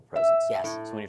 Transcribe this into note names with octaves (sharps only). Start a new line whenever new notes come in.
E5
A2